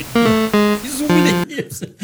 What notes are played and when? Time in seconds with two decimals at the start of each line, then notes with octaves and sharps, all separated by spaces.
0.15 A#3
0.25 A3
0.54 G#3
1.10 F3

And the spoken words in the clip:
да. изумление.